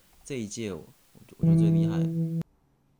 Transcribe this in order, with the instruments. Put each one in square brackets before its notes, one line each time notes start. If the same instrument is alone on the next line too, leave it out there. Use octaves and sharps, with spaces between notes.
[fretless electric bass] E3